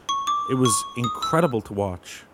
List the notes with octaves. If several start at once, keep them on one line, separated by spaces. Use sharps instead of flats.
C#6
D6
C#6
D#6
E6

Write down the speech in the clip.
it was incredible to watch.